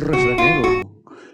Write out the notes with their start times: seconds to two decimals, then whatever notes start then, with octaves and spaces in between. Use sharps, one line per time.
0.13 F#4
0.38 F4
0.64 F#4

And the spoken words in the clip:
refranero,